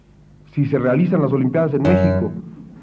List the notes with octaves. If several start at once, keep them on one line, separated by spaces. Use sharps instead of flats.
F#2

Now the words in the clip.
Si se realizan las Olimpiadas en México,